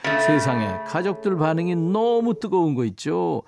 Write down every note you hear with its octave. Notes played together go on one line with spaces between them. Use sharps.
C#3 A3